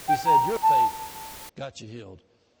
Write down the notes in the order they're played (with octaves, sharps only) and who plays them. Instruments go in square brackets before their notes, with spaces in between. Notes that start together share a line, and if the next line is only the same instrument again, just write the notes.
[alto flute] G5
A#5
A5